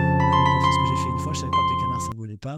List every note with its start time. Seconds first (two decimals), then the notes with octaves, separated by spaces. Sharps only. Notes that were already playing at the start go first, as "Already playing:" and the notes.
Already playing: F2 C#3 F3 A5
0.20 B5
0.32 C6
0.45 B5
0.63 C6
1.53 C6